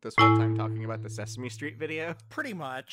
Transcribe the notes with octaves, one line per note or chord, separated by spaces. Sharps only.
A2 E4 G#5 E6